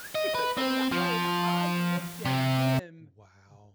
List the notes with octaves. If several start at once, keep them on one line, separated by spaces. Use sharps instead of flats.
D#5
B4
C4
F3
C3